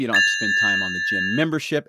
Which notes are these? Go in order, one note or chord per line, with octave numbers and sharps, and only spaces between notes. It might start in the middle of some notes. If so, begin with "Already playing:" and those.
G#6 A6 F7